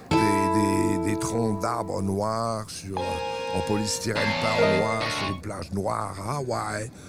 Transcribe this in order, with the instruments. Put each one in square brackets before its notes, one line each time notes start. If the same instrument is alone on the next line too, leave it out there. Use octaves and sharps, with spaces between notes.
[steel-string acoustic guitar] E4 A4
[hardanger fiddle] A#4 C5 [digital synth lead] G#5
[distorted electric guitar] E2 [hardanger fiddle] C#5 A5 [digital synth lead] C7
[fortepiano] A#4 D#5
[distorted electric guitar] D2 [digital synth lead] C#6